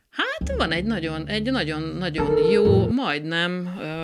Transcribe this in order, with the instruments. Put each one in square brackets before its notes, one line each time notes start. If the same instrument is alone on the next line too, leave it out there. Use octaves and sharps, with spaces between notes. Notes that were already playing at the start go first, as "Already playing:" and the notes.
[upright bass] D2
[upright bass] D3 [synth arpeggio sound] A4 A#4
[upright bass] F2 A2